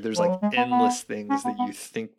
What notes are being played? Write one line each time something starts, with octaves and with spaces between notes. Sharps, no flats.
F3
F#3
G#3
B3
B3
C#4
B3
B3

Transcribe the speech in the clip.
there's like endless things that you think